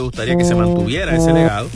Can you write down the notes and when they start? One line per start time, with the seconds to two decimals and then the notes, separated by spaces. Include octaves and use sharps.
0.29 F3
1.11 E3